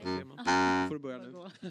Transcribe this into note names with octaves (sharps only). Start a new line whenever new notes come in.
F#2
F#2